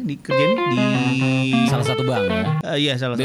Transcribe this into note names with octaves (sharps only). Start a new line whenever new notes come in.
C5
F4
G#3
B2
C3
A#3
C#3
A4
B4
A3
D#3